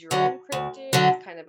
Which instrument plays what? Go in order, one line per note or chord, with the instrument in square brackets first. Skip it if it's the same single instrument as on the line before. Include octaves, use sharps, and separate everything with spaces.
[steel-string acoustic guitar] D3 F#3
D2
D3 F#3